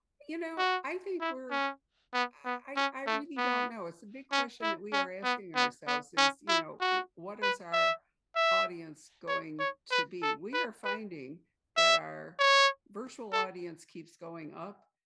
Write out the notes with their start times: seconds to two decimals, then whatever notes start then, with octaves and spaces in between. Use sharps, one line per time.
0.58 F#4
1.21 E4
1.51 C#4
2.14 B3
2.45 B3
2.76 C#4
3.07 A3
3.37 B3
4.32 C#4
4.62 E4
4.93 C#4
5.24 B3
5.56 B3
5.87 B3
6.17 C#4
6.48 E4
6.81 F#4
7.42 B4
7.73 E5
8.36 E5
9.28 C#5
9.59 C#5
9.91 B4
10.22 A4
10.53 B4
10.84 B4
11.77 E5
12.39 C#5
13.33 A4